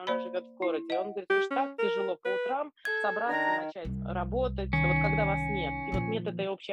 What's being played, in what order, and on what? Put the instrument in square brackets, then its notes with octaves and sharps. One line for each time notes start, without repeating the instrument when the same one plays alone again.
[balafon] A#3 C5 D5 B5
E4
D#5 F#5
[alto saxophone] G4
C#4
A#4
B4
[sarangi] A4 [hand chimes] G#6
[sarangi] D#3 [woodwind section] D4 A#5
[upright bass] C2
[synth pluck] D#3 [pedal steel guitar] C#4
[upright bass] A#2 F3